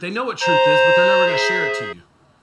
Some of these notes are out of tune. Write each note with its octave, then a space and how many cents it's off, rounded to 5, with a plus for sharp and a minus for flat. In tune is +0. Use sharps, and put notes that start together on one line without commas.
C5 +5 A#5 +0
G#4 +5 E5 +0